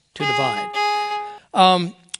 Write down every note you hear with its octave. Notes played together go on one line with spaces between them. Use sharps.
G#4
G#4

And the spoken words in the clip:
to divide. Um,